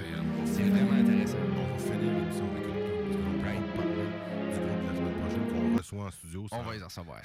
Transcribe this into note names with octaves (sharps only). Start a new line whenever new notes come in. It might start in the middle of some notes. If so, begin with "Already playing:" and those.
Already playing: E2 E3 G3
A#3
G2 G3 G#3
A#3
F2 C3 G3 G#4
G4
G#2 E3 G#3 F4
G#2 G3 G4
G#4
E2 C#3 G3 G4
E4
G#2 F3 G#3
G#2 F3 G#3 C#4
C4
F2 E3 G#3
A#3
G2 F3 G#3 A#3